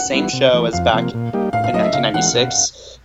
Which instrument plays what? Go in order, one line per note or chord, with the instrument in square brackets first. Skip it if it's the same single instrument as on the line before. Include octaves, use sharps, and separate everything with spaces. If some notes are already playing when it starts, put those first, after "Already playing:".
Already playing: [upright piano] F#5
[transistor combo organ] G3 B3 E4
C3
E3 A3
[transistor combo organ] F2 [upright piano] F5
[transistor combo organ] C3 F3 A#3
A#2
G3 A#3 D#4 G4
[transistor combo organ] A2 [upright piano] F5
[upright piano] F5
[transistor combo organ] F#3 [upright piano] D#5
[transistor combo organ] A3
[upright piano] E5
[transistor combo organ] C#3 [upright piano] F5
[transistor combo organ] E3 G#3 [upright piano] F#5
[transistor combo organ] B2